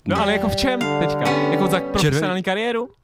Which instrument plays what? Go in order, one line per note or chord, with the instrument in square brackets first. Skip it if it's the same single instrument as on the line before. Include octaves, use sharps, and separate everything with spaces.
[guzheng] G3
[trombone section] D3 [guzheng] F5
[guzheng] G3 B3 C#4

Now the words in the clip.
No ale jako v čem teďka? Jako za profesionální kariéru?